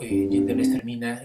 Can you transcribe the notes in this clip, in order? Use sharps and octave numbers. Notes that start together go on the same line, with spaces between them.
G2
G2
C4